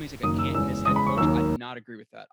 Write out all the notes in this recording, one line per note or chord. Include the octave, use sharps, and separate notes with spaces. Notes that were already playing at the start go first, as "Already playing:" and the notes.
F#1 F#2 D#3 A#3 D#6
E6
E2 C#3 G#3 E6
E2 C#3 G#3 D#6
B5
C#6
D#2 D#3 F#3 A#3 E6